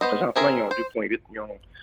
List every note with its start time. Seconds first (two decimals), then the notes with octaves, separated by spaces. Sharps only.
0.01 B3 C5 D#5
0.36 C4 G#4 A#4 E5
0.71 C5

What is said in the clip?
Présentement, ils ont 2,8 millions,